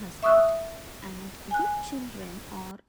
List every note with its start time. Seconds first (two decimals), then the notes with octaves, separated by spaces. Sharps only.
0.23 E5 C#6 D#6 E6 F#6
1.51 G#5 F#6